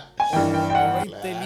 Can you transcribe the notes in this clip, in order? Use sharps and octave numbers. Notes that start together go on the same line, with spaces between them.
G#5
G2 E3 G5
G5
G5
F#5